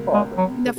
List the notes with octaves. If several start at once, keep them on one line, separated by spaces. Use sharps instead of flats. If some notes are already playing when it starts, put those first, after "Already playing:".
Already playing: C#2 B2 A#3
G#3
F#3